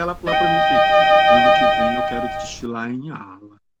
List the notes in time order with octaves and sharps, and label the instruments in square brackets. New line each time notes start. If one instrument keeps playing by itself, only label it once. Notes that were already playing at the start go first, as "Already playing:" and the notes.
[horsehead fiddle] D#5 G5